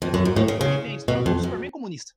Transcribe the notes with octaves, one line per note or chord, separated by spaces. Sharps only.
F2
F#2
G#2
A2
C#3
C#3
B2
F2
F#2